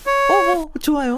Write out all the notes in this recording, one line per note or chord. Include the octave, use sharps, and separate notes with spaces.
C#5